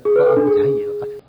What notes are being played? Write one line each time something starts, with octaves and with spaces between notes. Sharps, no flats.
G#4
B4
A4
D4
G#4